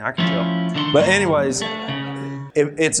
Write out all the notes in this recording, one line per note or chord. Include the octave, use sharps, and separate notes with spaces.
F3 A3 B3 C#4 E4 F4
D3 D#3 D4 E4 F#5 C6
D2 G2 F#3 A#3
A3
C#3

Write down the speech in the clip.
I can tell. But, anyways, it's